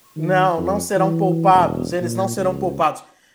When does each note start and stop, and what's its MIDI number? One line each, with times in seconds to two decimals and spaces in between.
0.16 0.45 51
0.58 0.81 41
0.96 1.52 52
1.53 1.90 28
2.01 2.33 46
2.37 2.78 37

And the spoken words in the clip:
Não, não serão poupados, eles não serão poupados.